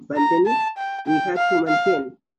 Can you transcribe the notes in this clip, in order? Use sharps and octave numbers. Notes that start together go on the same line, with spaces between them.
A#5
A5
G5
G5
F5
F5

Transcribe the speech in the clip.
pandemic, we had to maintain